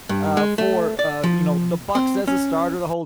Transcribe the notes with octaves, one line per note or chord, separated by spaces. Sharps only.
G2
G#3
A3
D5
F3
C4
C#4